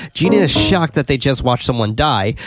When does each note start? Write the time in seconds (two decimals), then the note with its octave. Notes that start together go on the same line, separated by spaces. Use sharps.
0.25 A#3 C#4
0.56 G#2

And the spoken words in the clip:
Gina is shocked that they just watched someone die.